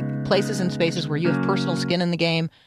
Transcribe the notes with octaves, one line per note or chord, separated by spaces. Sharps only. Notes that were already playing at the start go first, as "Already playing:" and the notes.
Already playing: C#3 G#3 B3 D#4
C#3 G#3 B3 D#4
C#3 F#3 A#3 C#4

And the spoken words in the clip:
places and spaces where you have personal skin in the game,